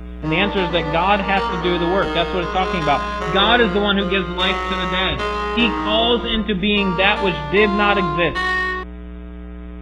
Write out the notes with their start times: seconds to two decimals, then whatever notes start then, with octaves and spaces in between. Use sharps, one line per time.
0.23 D#3
0.44 D4
0.56 D4
0.70 B3
0.84 D4
1.22 A#3
1.36 A#3
1.49 F#3
1.62 D#3
2.02 D#3
2.42 G#3
2.53 F#3
2.61 G#3
2.80 G#3
3.21 F#3
3.40 F3
4.00 F3
4.39 F#3
5.19 G#3
5.59 D#3
5.98 F3
6.77 A#3
7.16 D4
7.56 F4
8.35 F#4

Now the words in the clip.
And the answer is that God has to do the work. That's what it's talking about. God is the one who gives life to the dead. He calls into being that which did not exist.